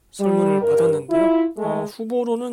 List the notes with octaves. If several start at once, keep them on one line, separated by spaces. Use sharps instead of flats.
G3
G2 A#4
E4 F4
G#3 A3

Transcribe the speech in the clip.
설문을 받았는데요. 어, 후보로는